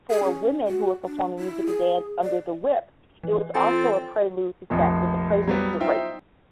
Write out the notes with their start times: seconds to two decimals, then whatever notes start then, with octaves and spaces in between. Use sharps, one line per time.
0.10 G#4
0.24 C#4
0.67 F#4
1.04 D4
1.39 E4
1.67 G#4
2.23 D5
3.23 E3
3.54 C4 F4 A4 A6
4.70 F1 A#1 F2 A#2
5.48 F#3 G3 B3
5.80 D#4 F4 C5 E5 G5